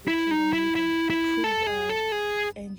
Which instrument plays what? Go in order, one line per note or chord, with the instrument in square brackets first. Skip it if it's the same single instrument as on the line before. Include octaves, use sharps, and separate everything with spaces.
[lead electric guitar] E4
D#4
E4
E4
E4
A4
G#4
A4
G#4